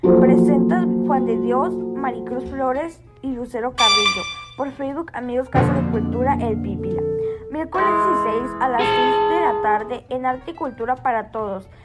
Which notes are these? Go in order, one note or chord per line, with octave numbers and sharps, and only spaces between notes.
F3 F#3 A#3 F#4 A4 C5
D6
F2 B2 D3 A#3
A4
E3 G#3
G#4 A5